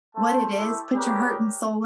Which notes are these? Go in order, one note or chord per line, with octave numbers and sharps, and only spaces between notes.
A3 A4 C5 A5
A3 E4 G4 A4
G4 G#4 A#4 B4 C#5 D5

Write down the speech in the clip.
what it is, put your heart and soul